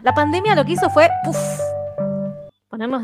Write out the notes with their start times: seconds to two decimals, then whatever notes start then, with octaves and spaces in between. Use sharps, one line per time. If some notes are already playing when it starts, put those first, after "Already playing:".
0.09 G2 A5
0.46 D3 G3
0.78 F#5
0.84 G2 G5
1.10 F#5
1.23 D3 G3
1.34 D5
1.59 G2 D5
1.98 D3 G3 D5